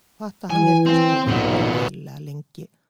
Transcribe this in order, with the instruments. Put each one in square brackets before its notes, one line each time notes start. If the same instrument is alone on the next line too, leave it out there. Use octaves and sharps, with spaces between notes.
[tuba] E3 [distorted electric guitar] G#5
[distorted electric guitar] C4
[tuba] B1 [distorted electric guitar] A#2 B3